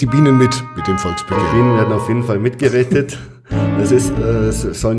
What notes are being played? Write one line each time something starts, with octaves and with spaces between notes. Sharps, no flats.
D#4
G#4
C#4 A#4 B4
G#2 E3 C#4 D4
A1 A#2 A3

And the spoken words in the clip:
die Bienen mit mit dem Volksbegehren. Die Bienen werden auf jeden Fall mitgerettet. Es, ist, äh, es sollen